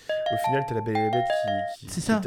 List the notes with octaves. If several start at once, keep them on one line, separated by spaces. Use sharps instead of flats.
D#5
F5
A5
G5
F5
D#5
F5